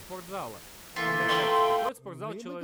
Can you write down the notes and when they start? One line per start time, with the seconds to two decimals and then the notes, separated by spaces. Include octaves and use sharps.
0.96 E3 A3 A#3 F4 E5
1.29 A4 G5 C6